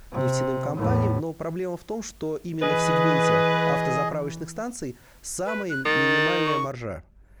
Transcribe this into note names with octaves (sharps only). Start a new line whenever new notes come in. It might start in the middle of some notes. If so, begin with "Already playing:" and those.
C3
E2 A2
E3 G#4 B4 D#5
B4
F#6
D#3 A6
C#6